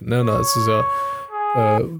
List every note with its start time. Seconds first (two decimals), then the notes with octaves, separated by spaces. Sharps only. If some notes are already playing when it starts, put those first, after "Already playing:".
0.19 C#5
1.31 G#4